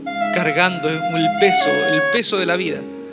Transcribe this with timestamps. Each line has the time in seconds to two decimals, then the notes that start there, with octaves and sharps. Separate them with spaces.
0.07 F5
0.21 E5
0.36 F5
1.39 F#5
1.61 C#5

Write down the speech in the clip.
cargando el peso, el peso de la vida